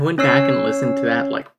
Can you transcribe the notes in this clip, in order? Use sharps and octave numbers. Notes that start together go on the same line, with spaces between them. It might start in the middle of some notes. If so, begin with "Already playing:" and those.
C#4 C#5 E6 C7